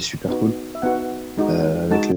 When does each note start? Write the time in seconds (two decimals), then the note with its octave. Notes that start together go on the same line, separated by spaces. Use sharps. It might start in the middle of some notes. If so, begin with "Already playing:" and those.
0.28 B3 D#4 F#4
0.75 E5
0.82 B3 D#4 F#4 F#5
1.37 G#3 D#4 F#4
1.91 G#3 D#4 F#4 A5